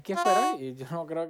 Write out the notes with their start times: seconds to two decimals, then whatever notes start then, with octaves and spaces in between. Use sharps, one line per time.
0.16 F4
0.25 F#4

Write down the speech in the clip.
que esperar y yo no creo